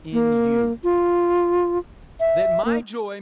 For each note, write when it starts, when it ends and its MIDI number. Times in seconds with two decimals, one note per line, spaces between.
0.13 0.72 58
0.84 1.78 65
2.20 2.62 76
2.65 2.77 58